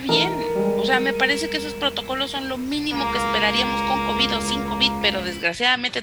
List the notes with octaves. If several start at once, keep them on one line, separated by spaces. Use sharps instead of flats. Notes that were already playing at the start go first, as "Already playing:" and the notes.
E3 A3 D#4 A#4
G3 G#3
C#2 A#3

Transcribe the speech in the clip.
bien, o sea, me parece que esos protocolos son lo mínimo que esperaríamos con COVID o sin COVID, pero desgraciadamente